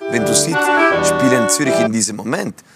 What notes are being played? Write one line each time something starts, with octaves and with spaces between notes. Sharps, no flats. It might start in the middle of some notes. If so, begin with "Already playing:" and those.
Already playing: E4 G4
D2 D3 G3
D4 F#4
D4 F#4
E4 G4
E2 B2 G3 D4 F#4
E3 G3 E4 G4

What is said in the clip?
Wenn du siehst, spielen Zürich in diesem Moment,